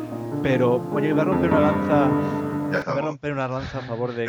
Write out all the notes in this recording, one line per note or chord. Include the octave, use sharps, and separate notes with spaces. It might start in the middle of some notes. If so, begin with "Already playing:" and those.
Already playing: A#2 D#4
A#2
D3
F3
F3
G#3
D3
F2
G2
G2
D3
G2
G2
D3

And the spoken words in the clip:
Pero, oye, voy a romper una lanza. Ya voy a romper una lanza a favor de.